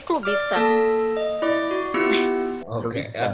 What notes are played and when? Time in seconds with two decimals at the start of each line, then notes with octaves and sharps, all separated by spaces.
0.23 D5 D6 F6
0.53 A#3 A4 A5 E6 A#6
1.17 D#5
1.42 E4 D5 D6
1.71 F#4
1.94 B3 E4 F4 G4 E6 C#7